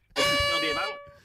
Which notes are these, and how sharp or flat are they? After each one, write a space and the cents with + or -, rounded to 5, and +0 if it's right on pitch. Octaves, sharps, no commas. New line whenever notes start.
D5 -40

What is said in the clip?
le directeur des ventes,